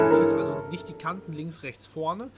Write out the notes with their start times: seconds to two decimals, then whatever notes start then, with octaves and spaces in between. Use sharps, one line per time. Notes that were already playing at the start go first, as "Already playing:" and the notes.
Already playing: E3 G#3 C#4 E4 A4
0.11 A#4